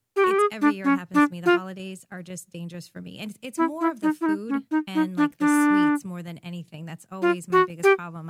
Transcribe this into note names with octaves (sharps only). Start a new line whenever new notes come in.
G4
F#4
G4
G#4
D4
C#4
D4
F4
E4
E4
D#4
E4
D#4
C#4
D#4
D#4
D4
D4
F4
F#4
G4